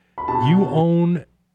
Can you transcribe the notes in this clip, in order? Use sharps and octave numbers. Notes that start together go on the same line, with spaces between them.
B5
B2 A5
B2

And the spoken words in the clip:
you own